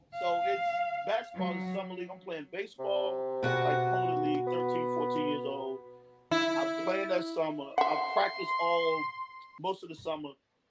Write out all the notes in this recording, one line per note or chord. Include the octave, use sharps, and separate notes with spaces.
F5
F#3
C3
B2 F#4 F#5
B3
E4
E5 F#5 C6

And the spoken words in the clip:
So it's basketball is summer league. I'm playing baseball like pony league, 13, 14 years old. I'm playing that summer. I practice all most of the summer